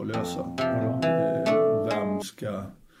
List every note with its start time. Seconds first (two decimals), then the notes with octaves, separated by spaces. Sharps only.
0.14 F2
0.58 C3 F3
1.02 E3
1.46 A3 D4 A4
1.91 G#3